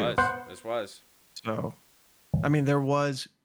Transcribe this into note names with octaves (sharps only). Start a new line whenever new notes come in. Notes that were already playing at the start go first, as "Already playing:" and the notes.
B3 C5 F#5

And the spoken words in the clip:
was this was So, I mean, there was